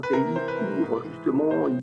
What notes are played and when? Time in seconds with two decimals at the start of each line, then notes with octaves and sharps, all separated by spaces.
0.03 B4
0.13 C3 A#4
0.36 E3 C5
0.48 B4
0.59 A3
0.82 G#2
1.04 E3
1.27 G#3
1.51 A2 C5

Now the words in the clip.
pays pour justement y